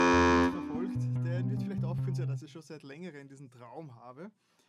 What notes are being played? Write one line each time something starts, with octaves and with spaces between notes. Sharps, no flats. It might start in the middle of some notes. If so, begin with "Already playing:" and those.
Already playing: F2
E2
C4
D4
B3
B2
B2
C4
G3
C3
C3